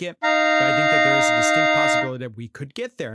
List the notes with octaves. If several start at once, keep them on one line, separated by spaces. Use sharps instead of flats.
D#4 F5 A#5